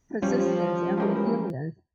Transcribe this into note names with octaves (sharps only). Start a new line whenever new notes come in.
F3 G3 C#4 F4
E3 F3 G#3 C#4 G4 A#4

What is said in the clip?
persistence and resilience